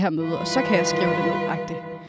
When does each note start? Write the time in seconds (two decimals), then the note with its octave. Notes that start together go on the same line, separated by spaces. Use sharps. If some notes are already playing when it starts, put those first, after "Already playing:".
0.20 D#3 E3 G3 F4 B4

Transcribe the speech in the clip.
her møde, og så kan jeg skrive det ned, agtigt.